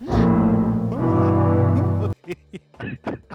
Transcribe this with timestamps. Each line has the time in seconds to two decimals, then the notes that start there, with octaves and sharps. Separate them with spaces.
0.10 A#1 F2 A2
0.98 G2 B2 E3